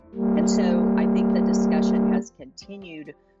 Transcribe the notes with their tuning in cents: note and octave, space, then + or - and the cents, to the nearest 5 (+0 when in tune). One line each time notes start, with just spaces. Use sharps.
G3 +0 A#3 -20